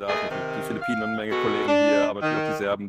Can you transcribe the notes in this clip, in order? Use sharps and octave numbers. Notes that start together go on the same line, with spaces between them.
D#2 A3 G#4 D#5
C3 D#3
F5
B2 G#3 B3 F#4 A4
D4
D#3